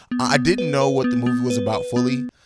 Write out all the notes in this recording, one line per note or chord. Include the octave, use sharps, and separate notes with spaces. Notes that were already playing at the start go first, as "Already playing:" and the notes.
B3
B3
B4
B4
B3
B3
B4
B4
B3